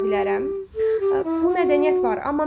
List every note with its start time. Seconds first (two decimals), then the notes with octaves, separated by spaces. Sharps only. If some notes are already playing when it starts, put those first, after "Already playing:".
Already playing: G4
0.75 A4
0.99 G4
1.23 E4
1.47 F#4